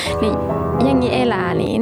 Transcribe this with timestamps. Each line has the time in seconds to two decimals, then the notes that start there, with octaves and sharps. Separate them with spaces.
0.06 E2 D5
0.28 C3 E3 G#3
0.49 E2 E5
0.71 C3 E3 G#3
0.79 F5
0.92 B2
1.14 G#3
1.37 B2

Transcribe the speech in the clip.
niin jengi elää niin.